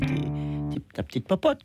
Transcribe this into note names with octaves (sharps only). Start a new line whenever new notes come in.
D2 D3 C4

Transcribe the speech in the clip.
tes, ta petite popote.